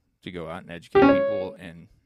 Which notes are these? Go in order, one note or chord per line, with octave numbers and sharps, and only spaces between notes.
G4
C#4
C#5